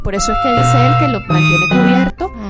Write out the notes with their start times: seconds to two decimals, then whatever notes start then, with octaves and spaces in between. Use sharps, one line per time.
0.17 F5 E6
0.57 B2
1.30 D#3 D#6
1.71 F#3 C4 B4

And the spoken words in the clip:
Por eso es que dice él que lo mantiene cubierto